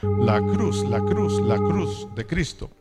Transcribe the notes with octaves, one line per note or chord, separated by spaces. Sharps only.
G2 G#4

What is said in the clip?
la cruz, la cruz, la cruz de Cristo.